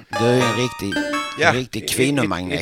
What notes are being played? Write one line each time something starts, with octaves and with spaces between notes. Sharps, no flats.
D5 G#5
A#5 D6 D#6
D4 G6
C#6 E6 G#6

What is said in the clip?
Du är en Ja. riktig, Ja, en riktig kvinnomagnet.